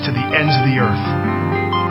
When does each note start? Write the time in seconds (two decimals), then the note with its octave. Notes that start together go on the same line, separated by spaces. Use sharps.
0.01 B1
0.17 G4
0.31 D#5
0.48 G5
0.64 C#3
0.77 G#3
0.91 C3
1.06 C#3
1.24 A3
1.41 D#3
1.55 G#4
1.73 C6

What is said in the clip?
to the ends of the earth,